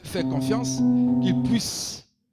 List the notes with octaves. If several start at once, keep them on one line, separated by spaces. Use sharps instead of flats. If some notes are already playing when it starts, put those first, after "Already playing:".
C3
C3
B3
C3
C3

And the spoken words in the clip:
faire confiance, qu'il puisse